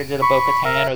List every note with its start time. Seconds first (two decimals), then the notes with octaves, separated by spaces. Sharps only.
0.22 B5 C#6
0.65 A#4 E5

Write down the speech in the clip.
it to the Bo-Katan or